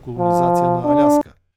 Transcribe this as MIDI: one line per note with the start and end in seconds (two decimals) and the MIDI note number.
0.18 0.78 53
0.84 1.19 62